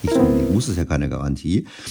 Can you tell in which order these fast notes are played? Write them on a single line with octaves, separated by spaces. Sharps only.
A#4 E4 C4 B3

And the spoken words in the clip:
Nicht unbedingt muss, ist ja keine Garantie.